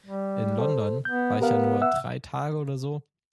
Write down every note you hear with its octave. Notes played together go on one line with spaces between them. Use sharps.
G3
A4 C5
B3 G6
B3 G4 A#4 F5
E5 F#5 E6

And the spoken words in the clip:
in London, war ich ja nur drei Tage oder so.